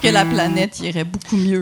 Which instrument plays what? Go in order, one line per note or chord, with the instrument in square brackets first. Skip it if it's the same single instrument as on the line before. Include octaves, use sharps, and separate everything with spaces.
[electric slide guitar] E3